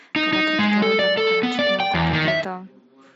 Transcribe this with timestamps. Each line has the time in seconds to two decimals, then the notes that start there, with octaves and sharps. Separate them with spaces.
0.16 D#4
0.33 D#4
0.59 G#3
0.82 A4
0.99 D5
1.17 A4
1.43 B3
1.59 D5
1.80 G5
1.94 E2
2.13 D#3
2.28 E5